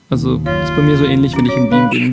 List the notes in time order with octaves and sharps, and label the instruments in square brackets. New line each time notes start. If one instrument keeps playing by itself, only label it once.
[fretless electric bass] D#2
[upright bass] F#1 F#2 [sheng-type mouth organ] F4 [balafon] C#5
[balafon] C#4 F#4
[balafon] C#5 [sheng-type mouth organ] D6
[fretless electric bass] D3 [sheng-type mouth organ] B4 [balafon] F5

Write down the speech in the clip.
Also das ist bei mir so ähnlich, wenn ich in Wien bin.